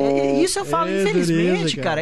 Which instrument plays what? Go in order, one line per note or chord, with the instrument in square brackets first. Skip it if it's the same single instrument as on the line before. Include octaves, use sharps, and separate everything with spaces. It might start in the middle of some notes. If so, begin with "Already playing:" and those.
Already playing: [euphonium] C#3